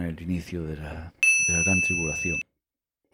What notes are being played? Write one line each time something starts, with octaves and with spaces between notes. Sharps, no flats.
E7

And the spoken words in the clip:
el inicio de la, de la gran tribulación.